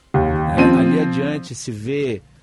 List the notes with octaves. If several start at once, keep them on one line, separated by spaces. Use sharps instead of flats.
D#2
F3 C4 D#7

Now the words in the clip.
Né? Ali adiante se vê